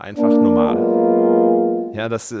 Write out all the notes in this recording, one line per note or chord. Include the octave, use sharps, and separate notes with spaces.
A#3 D4
F#3 G#3 A#3 B3 F4